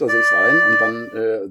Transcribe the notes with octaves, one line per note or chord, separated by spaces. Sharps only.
D5